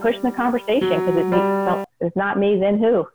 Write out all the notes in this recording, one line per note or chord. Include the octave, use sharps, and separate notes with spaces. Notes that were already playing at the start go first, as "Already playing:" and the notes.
Already playing: G3
F#3
G3